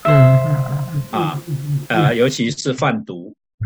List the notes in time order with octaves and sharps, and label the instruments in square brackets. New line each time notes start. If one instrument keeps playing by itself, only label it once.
[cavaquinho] C5 E5